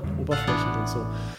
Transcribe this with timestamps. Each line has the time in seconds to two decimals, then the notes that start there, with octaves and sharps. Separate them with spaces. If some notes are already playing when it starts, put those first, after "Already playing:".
0.04 E2 D#3 G3
0.31 A1 A4 F5 F#5
0.47 E3 B3 D4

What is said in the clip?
Mhm. Oberflächen und so.